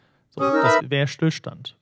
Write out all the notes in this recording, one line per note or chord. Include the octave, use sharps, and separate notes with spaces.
C#4 G4 D#6
D#4 A#4 E6
B4 E5